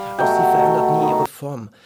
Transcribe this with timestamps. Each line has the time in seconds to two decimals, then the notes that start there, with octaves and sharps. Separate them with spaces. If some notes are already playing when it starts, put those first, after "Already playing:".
Already playing: G3 F5
0.18 B2 F#3 A3 G5
0.58 B2 F#3 A3
0.99 D#3 F#3 B3